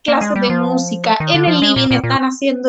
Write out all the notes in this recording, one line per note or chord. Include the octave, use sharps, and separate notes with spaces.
A#3
G#3
G3
F3
D#3
D3
F3
G#3
A#2
A#2
A#2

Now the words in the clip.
clases de música, en el living están haciendo